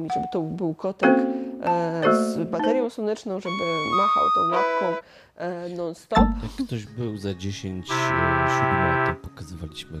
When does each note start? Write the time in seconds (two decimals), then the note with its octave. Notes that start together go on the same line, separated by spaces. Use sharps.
0.10 F#5
1.03 A#3 C4 C#4 F#4 A4 C5
1.67 A5
2.02 A3 A#3 F#4 A4 C5 D5
2.59 D#4 C5
3.45 C#6
3.93 D#6
4.49 E4 B4
6.15 G1 A3 A#3 A5 E6 A6
7.89 C3 E4 G4